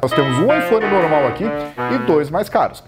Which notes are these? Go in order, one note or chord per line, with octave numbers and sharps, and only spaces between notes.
E4 A4 D#5
F3
D3 E3 A3 D#4 F#4 A#4
D3
B2